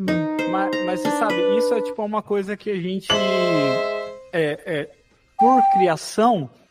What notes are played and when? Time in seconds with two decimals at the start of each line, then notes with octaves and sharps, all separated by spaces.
0.08 D#4
0.39 C5
0.73 A#5
1.05 D4
1.30 B4
3.10 G#3 C5 E5 F#7
5.39 G5